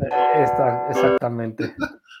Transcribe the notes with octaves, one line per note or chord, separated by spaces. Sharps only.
F#4 B4 D5 F#5 A5
C4 G4 B4 D5 G5